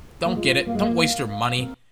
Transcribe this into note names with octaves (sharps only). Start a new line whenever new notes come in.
A#3
G#3 F4
A#3 F5
G#3
A#3
F5
F5
C4 A#4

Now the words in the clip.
Don't get it. Don't waste your money.